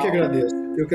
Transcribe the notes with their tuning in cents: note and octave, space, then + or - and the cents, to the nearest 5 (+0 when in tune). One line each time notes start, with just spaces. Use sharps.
C#4 -45 F4 -35